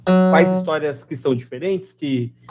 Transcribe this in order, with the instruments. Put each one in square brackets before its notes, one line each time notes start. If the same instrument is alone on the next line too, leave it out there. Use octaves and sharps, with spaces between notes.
[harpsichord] F#3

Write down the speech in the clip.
faz histórias que são diferentes, que